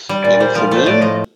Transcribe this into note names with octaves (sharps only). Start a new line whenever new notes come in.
G3
A#2 D5
D5
G3 C5
F3 A#4
A3
C5
A2 D5
F3 D#5